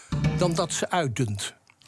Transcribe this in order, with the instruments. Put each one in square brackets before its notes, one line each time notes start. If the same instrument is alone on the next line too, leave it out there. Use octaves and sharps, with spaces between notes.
[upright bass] D3
D#3